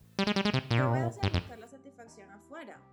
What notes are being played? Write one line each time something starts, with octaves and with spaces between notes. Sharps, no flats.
G3
G#3
G3
G#3
C3
A#2
C3
A#2
C3
A#2
G2
F2